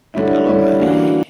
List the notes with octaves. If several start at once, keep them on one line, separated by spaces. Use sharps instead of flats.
D3 G3 C#4 E4
D3 G3 C#4 E4
E3 A#3 D4 F#4